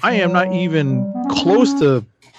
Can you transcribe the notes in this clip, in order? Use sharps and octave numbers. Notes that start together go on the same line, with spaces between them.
F#3
G3
B3
C#4
D4
C#4